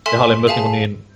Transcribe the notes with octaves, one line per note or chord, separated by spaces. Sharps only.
A4 E5 G#5 C6 B6 E7
G#4 E5 F5 G#5 A5